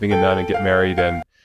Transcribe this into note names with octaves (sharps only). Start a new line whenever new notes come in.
A4 G5
F5
F5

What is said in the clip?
being a nun and get married and